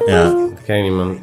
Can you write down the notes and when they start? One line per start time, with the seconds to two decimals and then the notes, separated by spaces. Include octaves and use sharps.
0.01 A#4
0.13 G#4
0.24 F4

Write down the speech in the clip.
Ja. Dat ken ik niet, man.